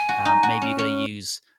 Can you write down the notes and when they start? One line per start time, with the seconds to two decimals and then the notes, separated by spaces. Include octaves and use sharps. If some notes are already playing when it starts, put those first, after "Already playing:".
Already playing: G#5
0.09 F#4
0.25 D#4
0.43 F#4
0.62 C#4
0.79 C#4